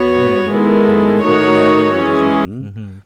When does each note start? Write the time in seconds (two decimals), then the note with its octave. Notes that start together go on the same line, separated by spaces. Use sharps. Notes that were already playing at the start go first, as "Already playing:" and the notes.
Already playing: B3 F#4 C#5
0.50 D#3 G#3 B3 E4 A4
1.23 D#3 A3 D#4 F#4 C#5
1.96 E3 G#3 C#4 G#4